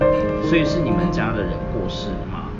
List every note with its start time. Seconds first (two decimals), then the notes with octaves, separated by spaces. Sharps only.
0.01 D#3 C5 D5
0.22 G#3
0.44 D#3
0.66 D#3
0.87 F3